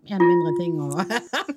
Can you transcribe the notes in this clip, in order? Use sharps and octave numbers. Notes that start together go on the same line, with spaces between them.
F4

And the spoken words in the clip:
én mindre ting å